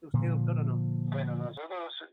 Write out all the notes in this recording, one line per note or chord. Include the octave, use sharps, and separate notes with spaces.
A#2 D3 F3